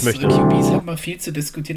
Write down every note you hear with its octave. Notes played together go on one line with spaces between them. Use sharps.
D2 C3 E3 G3